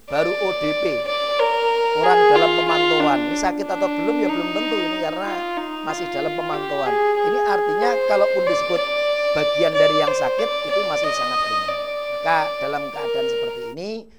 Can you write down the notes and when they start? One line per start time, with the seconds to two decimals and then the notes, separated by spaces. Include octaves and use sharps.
0.11 D5
1.07 D5
1.39 A#4
2.04 G#4
2.36 F4
2.68 F4
3.00 D4
3.64 D4
4.29 D#4
5.25 F4
5.57 D#4
5.89 F4
6.53 G4
6.86 G#4
7.18 G#4
7.82 C5
8.47 D5
8.78 D5
9.74 D5
10.07 C5
10.39 D5
10.71 D5
11.04 D#5
11.68 D5
12.96 A#4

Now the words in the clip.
baru ODP, orang dalam pemantauan. Ini sakit atau belum ya belum tentu ini karena masih dalam pemantauan. Ini artinya kalaupun disebut bagian dari yang sakit itu masih sangat ringan. Maka dalam keadaan seperti ini